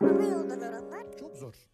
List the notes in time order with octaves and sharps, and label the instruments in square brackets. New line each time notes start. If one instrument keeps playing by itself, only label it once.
[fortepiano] G3 G#3 C#4 F4